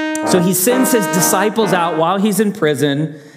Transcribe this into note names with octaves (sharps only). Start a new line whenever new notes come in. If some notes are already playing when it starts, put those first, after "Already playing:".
Already playing: D#4
A2 G3 A#3 D4
A2 G3 C4 D#4
D#3 A#3 D4
A2 F3 A#3 D4 D#4